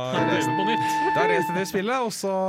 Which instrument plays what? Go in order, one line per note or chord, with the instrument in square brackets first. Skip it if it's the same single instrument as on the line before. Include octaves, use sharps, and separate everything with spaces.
[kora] D#3 A3 E4 [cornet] A5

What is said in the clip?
reser vi på nytt. da resetter vi spillet, og så